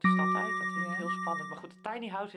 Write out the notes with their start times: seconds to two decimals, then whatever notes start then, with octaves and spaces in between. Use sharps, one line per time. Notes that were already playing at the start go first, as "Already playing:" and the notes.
0.04 F#3 D6 A#6